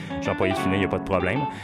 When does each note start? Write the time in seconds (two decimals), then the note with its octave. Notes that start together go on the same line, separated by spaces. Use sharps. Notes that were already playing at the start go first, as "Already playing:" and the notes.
Already playing: E2 D3 G3
0.10 C#4
0.25 D4
0.42 E4
0.51 G4
0.57 C#2 C#3 F#3 A3 F#4
1.20 G4
1.36 A4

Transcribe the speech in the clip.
je vais employer le féminin, il y a pas de problème.